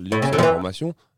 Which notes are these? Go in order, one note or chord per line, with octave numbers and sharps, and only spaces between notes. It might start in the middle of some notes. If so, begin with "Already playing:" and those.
A2
C#3
D3
F3
E3